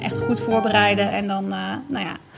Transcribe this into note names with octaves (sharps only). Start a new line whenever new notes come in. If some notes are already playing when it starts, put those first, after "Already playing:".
Already playing: C3
G#2 A#4
A#4
G#2 G#4
A#4
G3 G5
G#2
G#3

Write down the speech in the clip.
echt goed voorbereiden. En dan, eh, nou ja,